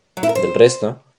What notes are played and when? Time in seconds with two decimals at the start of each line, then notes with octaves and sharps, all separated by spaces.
0.17 F#3
0.23 E4
0.29 A#4
0.35 C5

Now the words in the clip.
del resto,